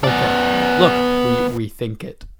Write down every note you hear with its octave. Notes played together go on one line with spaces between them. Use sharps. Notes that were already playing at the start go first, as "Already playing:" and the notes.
B3 D5